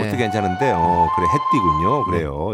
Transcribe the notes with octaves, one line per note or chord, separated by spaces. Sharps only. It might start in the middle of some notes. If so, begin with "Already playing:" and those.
F#5
A5
C6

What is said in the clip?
어떻게 괜찮은데, 어, 그래, 햇띠군요. 그래요.